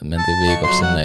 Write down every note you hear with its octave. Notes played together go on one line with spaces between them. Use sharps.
A5
F2 C#6
F2 F#3 C6
F#5